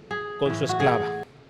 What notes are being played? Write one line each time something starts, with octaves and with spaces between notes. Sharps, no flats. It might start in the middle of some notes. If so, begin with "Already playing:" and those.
G#4
A2 E3
F#4
G#4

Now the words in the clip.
con su esclava.